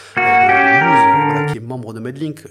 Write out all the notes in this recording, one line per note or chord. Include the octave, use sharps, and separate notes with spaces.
A#3 F#4
C#4 G4
C#4 A#4
D3